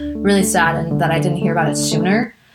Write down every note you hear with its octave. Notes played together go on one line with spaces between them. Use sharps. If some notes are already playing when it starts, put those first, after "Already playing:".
Already playing: D2 D4
A3
A3
D3
D3
D3
A3
D4
A3